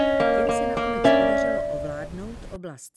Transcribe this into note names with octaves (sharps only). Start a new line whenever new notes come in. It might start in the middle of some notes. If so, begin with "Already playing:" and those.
Already playing: C#4 C#5 D#5
A#3
A#3
A#3
C#4 D5 E5